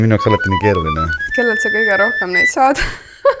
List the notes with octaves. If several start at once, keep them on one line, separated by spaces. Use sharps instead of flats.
C#6
B5
F#6
B5
A5
C#6
D6
E6
F#6
G#6
A6
B6